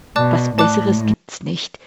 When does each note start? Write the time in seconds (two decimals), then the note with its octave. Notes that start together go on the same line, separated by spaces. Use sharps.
0.16 B2 D5 A5 D6 F#6
0.58 A2 D5 A5 D6 F#6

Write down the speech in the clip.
was Besseres gibt's nicht.